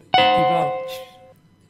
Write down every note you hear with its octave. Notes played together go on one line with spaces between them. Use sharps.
C5 F#5